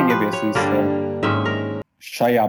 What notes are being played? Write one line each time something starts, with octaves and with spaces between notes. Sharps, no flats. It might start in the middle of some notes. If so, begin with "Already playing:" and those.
Already playing: F3 G4
B4
C#5
G2 D3 G3 A#3 D5
G#2 D#3 G#3 C#4 E5
A#4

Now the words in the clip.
ieviesīs uh, šajā